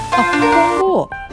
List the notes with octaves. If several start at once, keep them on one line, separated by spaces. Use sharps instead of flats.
F4 C5
D4
A#4
D4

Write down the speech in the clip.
あ今後